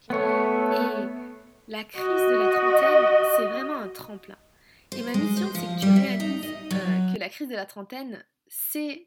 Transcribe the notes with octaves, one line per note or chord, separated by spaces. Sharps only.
A3 B3 C#5
F#4 D#5
C5
G#3
C5
F3
G3
E5
D#4
D#5
F#3